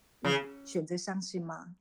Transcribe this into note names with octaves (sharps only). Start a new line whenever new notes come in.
C#3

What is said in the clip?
你选择相信吗？